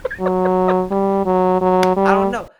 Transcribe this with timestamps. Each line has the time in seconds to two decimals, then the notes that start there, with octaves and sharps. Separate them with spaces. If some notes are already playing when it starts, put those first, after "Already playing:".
0.20 F#3
0.91 G3
1.26 F#3
1.61 F#3
1.96 G3